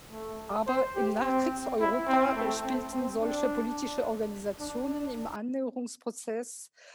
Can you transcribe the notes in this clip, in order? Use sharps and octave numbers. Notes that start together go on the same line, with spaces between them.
A3
C5
G4
C4
E4
C4
A3
C4
C4
D4
D4
D4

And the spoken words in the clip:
Aber im Nachkriegseuropa äh, spielten solche politische Organisationen im Annäherungsprozess